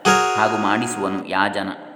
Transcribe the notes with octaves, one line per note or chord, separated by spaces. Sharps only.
F#4 G#4 A#4 C#5